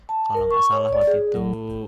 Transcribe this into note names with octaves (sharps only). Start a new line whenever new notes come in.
A5
A#4
C#6
C#5
D5
G#4
F#3